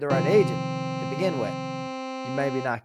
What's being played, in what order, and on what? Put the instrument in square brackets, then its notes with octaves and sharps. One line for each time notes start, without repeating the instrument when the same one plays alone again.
[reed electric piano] C3 D#3 F3 [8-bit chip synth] C4